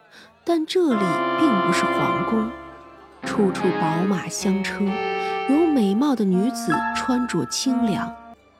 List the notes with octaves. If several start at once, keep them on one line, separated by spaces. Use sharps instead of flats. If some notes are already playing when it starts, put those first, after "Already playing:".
C#3 C4 E4 F4 D5 C6
G2 C#3 F3 C4
G#3 D#4 G#4 G#5
F#3
G4 A4
A#3
A5 E6 G#6
A#3